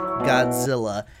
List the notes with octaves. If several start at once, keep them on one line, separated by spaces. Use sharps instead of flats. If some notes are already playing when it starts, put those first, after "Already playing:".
Already playing: F#3 E4 C#5
B2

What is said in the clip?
Godzilla.